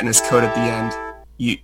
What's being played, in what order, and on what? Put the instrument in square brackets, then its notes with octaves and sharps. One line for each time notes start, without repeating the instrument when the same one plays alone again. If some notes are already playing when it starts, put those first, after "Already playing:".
[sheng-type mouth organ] E4 A4 [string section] G4 E5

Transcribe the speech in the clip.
and his coat at the end, you